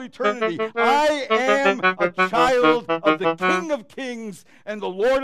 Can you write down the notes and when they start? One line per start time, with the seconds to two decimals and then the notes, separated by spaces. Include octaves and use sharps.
0.24 G#3
0.41 A3
0.59 A3
0.77 A#3
1.30 A3
1.48 G#3
1.65 G3
1.83 F#3
2.00 F3
2.18 F#3
2.36 E3
2.63 D#3
2.89 E3
3.06 D#3
3.24 E3
3.41 F#3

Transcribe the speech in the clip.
eternity. I am a child of the King of Kings and the Lord